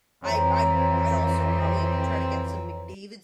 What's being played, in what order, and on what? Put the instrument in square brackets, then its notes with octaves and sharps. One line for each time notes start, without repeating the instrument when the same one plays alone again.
[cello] F2 E3 [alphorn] C4 [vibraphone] C#5 A#5